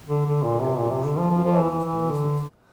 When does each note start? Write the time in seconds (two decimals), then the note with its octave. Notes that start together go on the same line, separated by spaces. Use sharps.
0.09 D3
0.26 D3
0.43 A#2
0.62 C3
0.78 A#2
0.91 C3
1.05 D3
1.19 F3
1.31 F3
1.44 F3
1.58 E3
1.71 E3
1.84 E3
2.11 D3